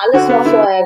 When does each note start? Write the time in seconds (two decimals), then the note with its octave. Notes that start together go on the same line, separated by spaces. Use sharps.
0.13 D3 F#4
0.30 B3
0.45 D3 E4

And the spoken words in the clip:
alles noch vorher